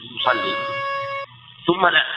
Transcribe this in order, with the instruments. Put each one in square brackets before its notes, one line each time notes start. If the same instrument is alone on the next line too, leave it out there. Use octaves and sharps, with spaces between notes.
[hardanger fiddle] C#5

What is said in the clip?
يصلي. ثم